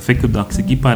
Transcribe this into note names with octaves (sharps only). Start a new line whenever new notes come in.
G#1 D#2
F4
F#3 G3
F#1 C4